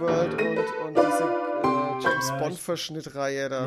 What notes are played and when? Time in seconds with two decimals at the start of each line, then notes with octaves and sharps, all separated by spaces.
0.08 A#1 D#2
0.38 A3 A#6 D#7
0.56 A4 B4
0.95 D4 D#4 F4 B4 D5
1.63 C3 G5 C6
2.04 C5 B5 C#6 G6